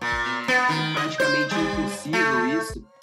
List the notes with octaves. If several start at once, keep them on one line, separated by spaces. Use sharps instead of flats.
A#2
B3
D#3
D#5
C5
G3
A3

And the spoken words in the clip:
é, é praticamente impossível isso.